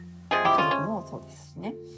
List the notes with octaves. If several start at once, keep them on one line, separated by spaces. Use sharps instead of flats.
C3 F3 G#3 G#4
E4 G4
C#4 F4
C#4